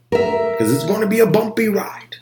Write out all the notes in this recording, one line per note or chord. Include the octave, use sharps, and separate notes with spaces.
A#4 E5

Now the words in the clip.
Because it's going to be a bumpy ride.